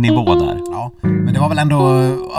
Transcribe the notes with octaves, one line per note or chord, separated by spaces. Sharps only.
D#4
F4
G#2 D#3 F#3
F#4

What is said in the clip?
nivå där Ja, men det var väl ändå eh,